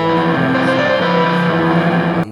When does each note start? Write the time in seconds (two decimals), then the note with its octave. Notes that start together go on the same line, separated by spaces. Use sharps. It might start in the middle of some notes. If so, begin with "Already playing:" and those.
Already playing: E3 B4
0.09 F2
0.33 C3
0.55 G2 C5
0.67 C5
0.78 G2 D5
0.90 C5
1.01 F3 B4
1.24 F3
1.48 E2
1.71 F3
1.94 E2